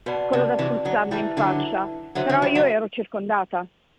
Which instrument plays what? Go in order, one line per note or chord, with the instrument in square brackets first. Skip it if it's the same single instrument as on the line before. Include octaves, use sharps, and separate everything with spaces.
[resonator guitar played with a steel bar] B2 [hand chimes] F#4 B4 D5 F#5 A5
[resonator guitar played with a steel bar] C3
C3 E3
D3 F#3
[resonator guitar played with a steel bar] E3 G3 [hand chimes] E4 B4 E5 A5
[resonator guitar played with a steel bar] D3 F#3
[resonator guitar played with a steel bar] D3 F#3 [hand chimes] F#4 C5 E5
[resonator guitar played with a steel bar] D3 F#3
E3 G3
F#3 A3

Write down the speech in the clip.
quello da spruzzargli in faccia, però io ero circondata,